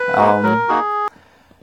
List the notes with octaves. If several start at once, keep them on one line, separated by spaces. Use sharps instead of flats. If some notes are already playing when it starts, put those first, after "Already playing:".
Already playing: B4
A#3 D#4 F#4
F#3 A#4
A#3 D#4 F#4 G#4